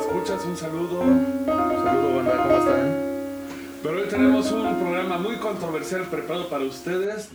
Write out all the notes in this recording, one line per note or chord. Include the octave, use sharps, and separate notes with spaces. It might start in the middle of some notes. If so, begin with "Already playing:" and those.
Already playing: C#4 D#4 A4
A#4
A#4
C4
C#4
D#4
F4
D#4
F4
D#4
F4
D#4
C#4
C4
C#4
D#4
F4